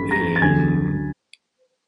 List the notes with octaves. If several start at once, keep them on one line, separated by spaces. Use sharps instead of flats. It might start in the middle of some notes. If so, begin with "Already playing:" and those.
Already playing: A1 G2 D#3 F#3 B5 B6
A#5 A#6
A6
D2 D3 F#3 G#5 G#6